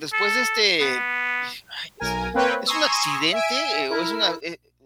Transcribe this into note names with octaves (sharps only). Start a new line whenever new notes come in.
A4
B3
B1 A#4 G#5
A#3 C4 B4 C#5 G5
G#5 A#5 C6 C#6 D#6 E6
E5 G#5 E6 D7
E4 A#4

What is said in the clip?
después de este es, un accidente eh, o es una... Eh,